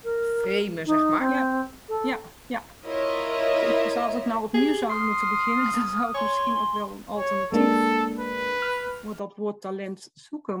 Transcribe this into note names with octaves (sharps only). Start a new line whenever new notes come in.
A#4
D#4
C4
A4
E4 F4 A#4 C#5 D#5 E5
G4 G#4
C6 D#6 F6
C#5 G#5 C6
C#5
G#3 A#3 D4 A4
B4
F6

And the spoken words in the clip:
framen, zeg maar? Ja, ja, ja. Ik, ik, als ik nou opnieuw zou moeten beginnen, dan zou ik misschien ook wel een alternatief voor dat woord talent zoeken.